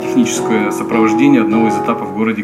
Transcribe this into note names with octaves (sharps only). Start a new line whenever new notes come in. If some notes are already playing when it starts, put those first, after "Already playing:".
Already playing: B2 F#3 E4
C#3 F#3 B3 E4
E3 C#4 E4
C#3 G#3 C#4 F#4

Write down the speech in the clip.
техническое сопровождение одного из этапов в городе